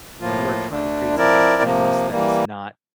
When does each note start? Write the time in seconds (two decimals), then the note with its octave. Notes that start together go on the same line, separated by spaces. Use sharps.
0.20 A2 F3 A#3 F4
0.67 D2 D3 A3 D4
1.15 F3 C4 E4 A#4 D5
1.62 C3 F3 A#3
2.11 E3 G3 A#3